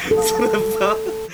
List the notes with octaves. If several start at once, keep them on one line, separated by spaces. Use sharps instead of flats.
A4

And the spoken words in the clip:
それやっぱ、